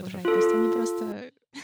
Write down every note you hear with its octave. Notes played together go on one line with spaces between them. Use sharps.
F4 A4